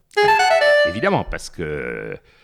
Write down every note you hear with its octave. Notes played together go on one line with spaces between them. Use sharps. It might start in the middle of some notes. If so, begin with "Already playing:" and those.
G#4
A5
F#5
E5
D5